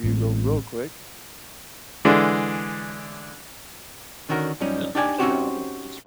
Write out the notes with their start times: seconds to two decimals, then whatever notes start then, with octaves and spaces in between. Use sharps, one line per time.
0.04 A1 A2 G#3 C4
2.05 D3 E3 G#3 D4
4.29 D3 D#3 C#4 F#4 A#4
4.60 F#2 F3 G3 C#4 D#4
4.95 D4 D#4 G4 D5 F#5 G#5
5.18 C4 C#4 D#4 F#4 G4 C5